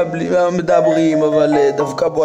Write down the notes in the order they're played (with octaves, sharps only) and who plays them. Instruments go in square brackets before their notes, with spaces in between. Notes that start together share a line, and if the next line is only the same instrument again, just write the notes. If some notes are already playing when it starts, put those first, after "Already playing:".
Already playing: [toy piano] D#4 A#4 C#5 F5
D#5
D#5
C#5 F5
D#5
D#5
D#4 A#4 C#5 F5 G#5
A#5 C#6